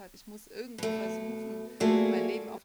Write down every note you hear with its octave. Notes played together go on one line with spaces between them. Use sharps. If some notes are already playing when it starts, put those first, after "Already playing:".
B2 A3
A3 A#3 F4 F#4 G#4 D5